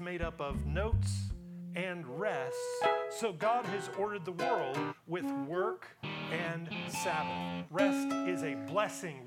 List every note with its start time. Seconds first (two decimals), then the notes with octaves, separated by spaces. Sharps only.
0.22 E3
0.50 D2 G#3
0.92 G2
1.30 F3
2.11 B4
2.82 G#4 E5 G#5
3.42 A#3 G4
3.64 C3 F#4 G4
3.93 A#2
4.39 F4 B4 C5 E5 F5 G5
4.74 B2 D#3 B3 D4 G4 A#4
5.20 C#4
5.54 F#4
6.04 D#3 G3
6.71 F3 G#3
6.94 F2 A5
7.79 C#4
8.10 E5